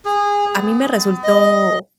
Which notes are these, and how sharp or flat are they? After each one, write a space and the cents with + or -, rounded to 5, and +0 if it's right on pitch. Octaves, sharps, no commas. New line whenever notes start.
G#4 -25
B3 +40
D#5 +5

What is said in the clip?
A mí me resultó